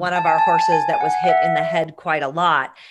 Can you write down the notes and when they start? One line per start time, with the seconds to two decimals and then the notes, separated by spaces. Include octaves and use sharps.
0.16 A5
0.27 G#5
0.38 A5
0.72 G#5
0.93 G#5
1.01 F#5
1.24 F#5
1.29 E5